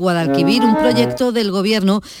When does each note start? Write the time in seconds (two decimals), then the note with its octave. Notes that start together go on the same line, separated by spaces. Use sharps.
0.22 C#3
0.39 C#4
0.58 A4
0.72 D#4
0.88 B2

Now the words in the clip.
Guadalquivir, un proyecto del Gobierno